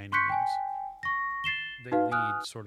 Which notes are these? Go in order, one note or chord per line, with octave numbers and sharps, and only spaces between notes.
C6 C#6 F#6 G6 B6 C#7
G5 G#5
C#6 A#6
A6 C7 E7 G7
D#4 F#4 B4 F5
G#5 D#6 F6 F#6